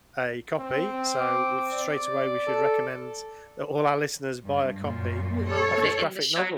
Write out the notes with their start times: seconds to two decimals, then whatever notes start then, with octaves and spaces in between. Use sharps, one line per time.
0.61 C4
1.19 D6
1.72 D5
2.47 A4
4.43 G2
4.80 F#2 A#2
5.46 A4 C#5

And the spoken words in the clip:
a copy. So straight away, we should recommend that all our listeners buy a copy. We will put it in the show novel.